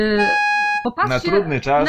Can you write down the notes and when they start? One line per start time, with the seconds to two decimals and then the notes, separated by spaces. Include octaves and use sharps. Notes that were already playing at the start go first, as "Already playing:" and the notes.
0.18 G#5